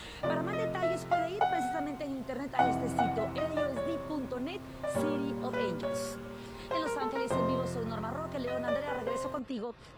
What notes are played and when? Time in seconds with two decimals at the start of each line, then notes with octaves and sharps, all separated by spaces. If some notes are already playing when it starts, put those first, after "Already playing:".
0.23 C3 F3 A3 D5
0.53 D#5
0.82 E5
1.11 F5
1.41 F#5
2.59 F2 C3 E3 F#5
2.99 F#5
3.18 E5
3.38 D#5
3.57 D5
3.76 C#5
4.83 D5
4.95 A#2 G3 A#3 C#5
5.53 B4
5.83 C#5
6.71 C5
6.86 A#4
7.01 A4
7.15 A#4
7.30 F2 C3 F3 C5
8.47 D#5
8.68 D5
8.88 B4
9.07 C5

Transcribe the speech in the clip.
Para más detalles puede ir precisamente en Internet a este sitio, lasd.net, City of Angels. En Los Ángeles en vivo soy Norma Roque. León Andrea, regreso contigo.